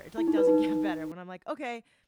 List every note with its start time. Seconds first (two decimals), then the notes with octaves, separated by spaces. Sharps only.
0.18 E4
0.28 D#4
0.37 B4
0.47 D#4